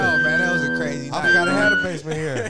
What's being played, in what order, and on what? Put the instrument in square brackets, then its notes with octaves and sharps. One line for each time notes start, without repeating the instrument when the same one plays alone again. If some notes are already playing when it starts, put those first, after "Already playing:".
Already playing: [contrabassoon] E2 [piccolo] G6
[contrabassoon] F2 [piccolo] G6
[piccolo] F6
[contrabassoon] F#2
[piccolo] F#6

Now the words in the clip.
know, man. That was a crazy night. I forgot I man. had a basement here.